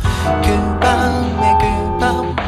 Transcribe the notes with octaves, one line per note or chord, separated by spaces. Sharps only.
D#3 E5 F#5
G3
B3 F5 G5
G2
G#3 G5 A5
F3
F3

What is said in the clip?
그 밤에 그 밤